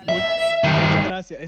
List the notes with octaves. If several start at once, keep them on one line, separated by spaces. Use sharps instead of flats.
E5
G2 D#3